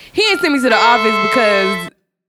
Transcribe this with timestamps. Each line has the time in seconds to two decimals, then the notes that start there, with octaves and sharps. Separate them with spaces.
0.24 F6
0.69 A4 E5 C6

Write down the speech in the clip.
He didn't send me to the office because